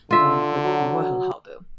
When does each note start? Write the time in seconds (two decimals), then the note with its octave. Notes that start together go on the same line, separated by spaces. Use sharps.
0.11 D3 F4 E5
0.64 F#3